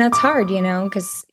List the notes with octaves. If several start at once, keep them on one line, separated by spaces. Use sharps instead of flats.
D6